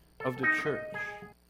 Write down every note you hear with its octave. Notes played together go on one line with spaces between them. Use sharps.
A4
D#4
D#5
G#4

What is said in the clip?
of the church